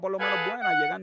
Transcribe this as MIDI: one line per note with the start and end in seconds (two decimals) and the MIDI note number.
0.20 0.51 68
0.20 0.51 69
0.20 0.51 71
0.20 0.51 77
0.20 0.51 78
0.20 0.51 80
0.61 0.91 78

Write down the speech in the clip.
por lo menos buena. Llegan